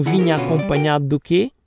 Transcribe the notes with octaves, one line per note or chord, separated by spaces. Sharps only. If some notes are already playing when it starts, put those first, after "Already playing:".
D#3 E4 G#4 F#5
E4 G4 A#4
B2 D3 C#4 F4 F#4 B4
G3 D5
F#4 A#4 C5 G5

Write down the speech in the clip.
vinha acompanhado do quê?